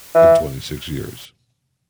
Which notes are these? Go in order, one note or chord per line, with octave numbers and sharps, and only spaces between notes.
E3